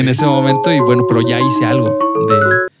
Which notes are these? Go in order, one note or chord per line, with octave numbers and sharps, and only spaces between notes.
D#4 A5
C5
G#4 A5
C#5
F#4 C6
F#4
E4
C#5
D#4 C6
D#4
C#5
C#5
E4 C#6
A4
C#5 E6
F#4 F#6
G#6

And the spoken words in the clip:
en ese momento y bueno, pero ya hice algo de,